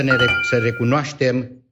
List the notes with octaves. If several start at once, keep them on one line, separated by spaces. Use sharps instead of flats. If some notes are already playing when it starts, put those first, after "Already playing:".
F6
F#7
D7